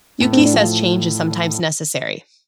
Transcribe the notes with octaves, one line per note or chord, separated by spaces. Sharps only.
A2 B3
C4
A2
D4
F3 F4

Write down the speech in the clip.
Yuki says change is sometimes necessary.